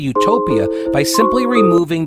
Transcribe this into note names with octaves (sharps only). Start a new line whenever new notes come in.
D#4 G#4 C5 C6
E4 A4 C5
E4 C5
C6
D#4 F#4 C5 C#6
E4 A4 C5 D#6